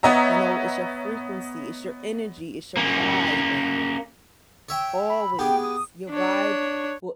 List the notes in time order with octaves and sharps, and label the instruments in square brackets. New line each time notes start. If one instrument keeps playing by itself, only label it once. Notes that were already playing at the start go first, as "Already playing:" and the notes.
[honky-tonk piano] B3 C#5 D#5 E5 A#5
[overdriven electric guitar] A#3 C#4
[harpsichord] C#5 E5 G5
[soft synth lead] B5
[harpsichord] B3 G4 G#4 [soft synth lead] G5
[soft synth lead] D#6
[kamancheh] D4 C#5